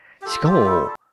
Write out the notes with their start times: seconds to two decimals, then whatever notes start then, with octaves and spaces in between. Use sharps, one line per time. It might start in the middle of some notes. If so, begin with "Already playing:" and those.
0.22 G4
0.26 F4 A4
0.46 F4 G4
0.61 G4
0.66 G3 A4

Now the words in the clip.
しかも、